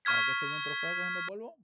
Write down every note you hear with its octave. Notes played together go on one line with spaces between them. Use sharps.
C#6 F6 G#6 B6